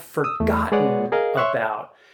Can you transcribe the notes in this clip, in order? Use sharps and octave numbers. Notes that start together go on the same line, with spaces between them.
D#6 E6
E2 A3
G#3 G#4 B4 C#5 D5 F#5
G#4 A#4 D#5 F5
C#5 E5 C6 C#6 F#6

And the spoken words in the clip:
forgotten about.